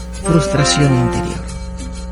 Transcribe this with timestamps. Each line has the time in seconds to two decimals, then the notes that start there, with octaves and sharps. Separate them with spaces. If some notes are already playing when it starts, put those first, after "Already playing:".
0.23 G3
0.56 C4 F4
0.89 F3